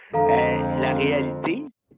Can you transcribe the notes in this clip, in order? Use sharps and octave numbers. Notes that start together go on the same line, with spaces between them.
F2 D3 G#3 C4 A4 F5 A#5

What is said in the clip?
Euh, la réalité,